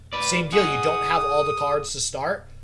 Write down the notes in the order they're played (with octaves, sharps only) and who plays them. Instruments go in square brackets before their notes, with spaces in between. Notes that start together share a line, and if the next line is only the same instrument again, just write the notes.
[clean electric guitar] B4 D5
[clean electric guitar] G#4 F#5 [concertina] D#6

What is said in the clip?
same deal. You don't have all the cards to start,